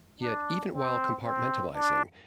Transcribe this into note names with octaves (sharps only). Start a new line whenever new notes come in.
D4
C4
C4
D4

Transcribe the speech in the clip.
Yet, even while compartmentalizing,